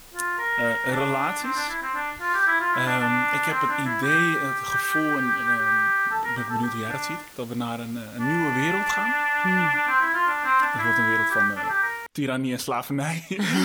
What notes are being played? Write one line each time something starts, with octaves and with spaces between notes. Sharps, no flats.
F4
A#4
D4
C4
D4
E4
C4
D4
F4
G4
E4
F4
E4
D4
D4
C4
D4
E4
G4
G4
A4
A#4
G4
A4
G4
D4
D4
D4
C4
E4
F4
D4
C4
D4
E4
G4
D4
A4
G4
A#4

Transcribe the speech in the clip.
eh, relaties. Ehm, ik heb het idee, het gevoel, en en, ehm, ik ben ook benieuwd hoe jij dat ziet, dat we naar een, eh, een nieuwe wereld gaan. Hmm. Het wordt een wereld van eh tirannie en slavernij.